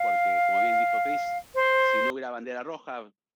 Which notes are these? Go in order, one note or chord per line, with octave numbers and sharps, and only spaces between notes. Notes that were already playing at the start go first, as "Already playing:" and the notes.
Already playing: F5
C5